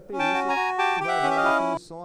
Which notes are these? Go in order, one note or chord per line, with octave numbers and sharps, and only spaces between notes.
C#4
G5 A5
F#4
G#5 A#5
F#4
G4 G5 A5
G4 G5
E5 F#5
C#4
E5
D#5 F5
E4